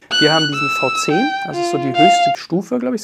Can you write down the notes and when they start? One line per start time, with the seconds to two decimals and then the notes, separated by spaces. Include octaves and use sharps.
0.12 F#6
0.54 E6
1.12 G5
1.53 F4
1.95 F5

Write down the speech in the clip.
Wir haben diesen V10, also ist so die höchste Stufe, glaube ich.